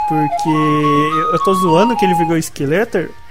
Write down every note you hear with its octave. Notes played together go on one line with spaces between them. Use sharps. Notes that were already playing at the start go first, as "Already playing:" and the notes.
Already playing: G#5
F5
G#5
A#5
C#6
C#6
D#6
C#6
A#5
G#5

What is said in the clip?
Porque eu tô zoando que ele virou o Skeletor,